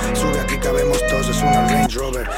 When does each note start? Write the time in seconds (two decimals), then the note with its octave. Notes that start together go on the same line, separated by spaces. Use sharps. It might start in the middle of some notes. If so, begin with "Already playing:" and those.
Already playing: A2 F#3 B3
0.20 C5
0.60 B4
0.99 A2 E3 A3 C4 D#5
1.38 F#5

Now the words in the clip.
Sube aquí, cabemos todos, es una Range Rover.